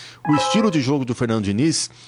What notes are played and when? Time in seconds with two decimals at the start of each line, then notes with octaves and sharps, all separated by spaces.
0.25 G#5
0.29 B5
0.33 E6
0.38 C5